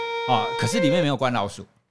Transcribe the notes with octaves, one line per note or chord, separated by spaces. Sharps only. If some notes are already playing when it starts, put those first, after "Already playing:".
Already playing: A#4
C5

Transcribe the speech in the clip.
啊，可是里面没有关老鼠